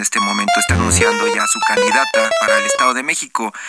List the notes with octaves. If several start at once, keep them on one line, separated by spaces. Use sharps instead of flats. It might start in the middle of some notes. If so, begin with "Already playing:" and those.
C#6
F5
F2
A#4
E6
A5
B4
A5
C#5
E5
C#5
C#6